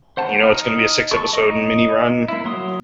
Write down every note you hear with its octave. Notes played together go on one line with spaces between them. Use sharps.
C5 F#5 A5
D#4 F6
A4 C#6
D#4 D#5
A#3 E4
F#3 C6 D#6